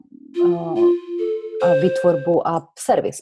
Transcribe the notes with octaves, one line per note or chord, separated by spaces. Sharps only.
F4
F4
A4
C5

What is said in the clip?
a vytvorbu a servis.